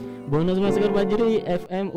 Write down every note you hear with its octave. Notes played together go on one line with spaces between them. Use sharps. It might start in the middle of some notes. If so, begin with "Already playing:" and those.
Already playing: A#2 G3 B3
D3 F#3 A3 C#4 F4